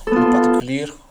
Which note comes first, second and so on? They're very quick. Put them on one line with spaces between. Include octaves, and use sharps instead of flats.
A4 B3 F4